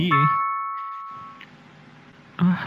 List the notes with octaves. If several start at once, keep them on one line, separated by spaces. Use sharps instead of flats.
C#6 E6 A6 C#7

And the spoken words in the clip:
Iya. Wah,